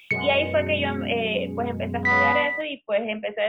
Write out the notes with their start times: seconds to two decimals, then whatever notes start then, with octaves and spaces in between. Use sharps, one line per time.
0.11 F#2 B2 G#3 C#7
2.05 B3 B6